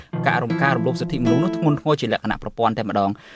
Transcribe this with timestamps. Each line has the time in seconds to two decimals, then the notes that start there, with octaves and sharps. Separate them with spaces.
0.13 B2 D#3 F3
0.50 E3 F3 E4
1.25 A3 E4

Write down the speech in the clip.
ការរំការរំលោភសិទ្ធិមនុស្សនោះធ្ងន់ធ្ងរជាលក្ខណៈប្រព័ន្ធតែម្ដង